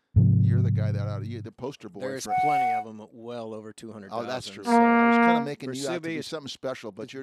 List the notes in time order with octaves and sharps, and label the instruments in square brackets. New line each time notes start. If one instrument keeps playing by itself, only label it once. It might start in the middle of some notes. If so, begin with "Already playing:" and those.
[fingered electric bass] G#2 C3 F3
[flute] F#5
[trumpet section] A#3